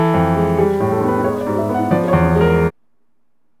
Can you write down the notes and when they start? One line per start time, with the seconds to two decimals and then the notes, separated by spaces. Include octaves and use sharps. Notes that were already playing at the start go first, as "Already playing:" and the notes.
Already playing: E3 A4
0.14 F2
0.36 G#3
0.58 G3 G#4
0.80 A2
0.92 A4
1.03 B3 B4
1.24 G#3 C#5
1.41 D5
1.46 G#2
1.58 E5
1.69 B3
1.74 F#5
1.91 F3 D5
2.08 C#5
2.13 E2
2.36 G#3
2.41 A#4